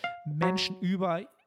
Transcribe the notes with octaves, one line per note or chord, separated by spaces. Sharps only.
F5
F#3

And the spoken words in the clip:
Menschen über